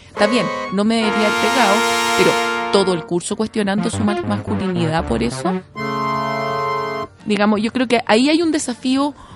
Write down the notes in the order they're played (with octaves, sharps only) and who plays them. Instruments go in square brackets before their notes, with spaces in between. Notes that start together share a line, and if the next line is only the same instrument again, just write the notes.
[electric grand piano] G#3 B3 [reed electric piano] A4 C#5 [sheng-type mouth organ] C5 D#5 B5 [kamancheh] C#6
[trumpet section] A#3 F4 A4 A#4
[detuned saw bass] F3
G2
F4
G#2
G2
F#3
A#2
D2
C#2
C3
F#3
[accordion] C#3 A3 C6